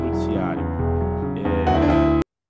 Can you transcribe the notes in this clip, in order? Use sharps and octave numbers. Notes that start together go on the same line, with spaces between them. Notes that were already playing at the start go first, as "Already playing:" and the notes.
Already playing: E1 E4
F#3
C#3
E2
E1
F#3
C#3
E2
D2 F#4
E4
D4
D2 E4